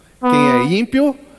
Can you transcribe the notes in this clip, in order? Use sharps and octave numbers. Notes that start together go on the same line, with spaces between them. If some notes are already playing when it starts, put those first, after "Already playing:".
B3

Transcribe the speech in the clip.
Quem é ímpio